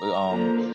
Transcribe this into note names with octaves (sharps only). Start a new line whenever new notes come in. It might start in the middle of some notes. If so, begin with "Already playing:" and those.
Already playing: A#5
D3 F3 A#3 D4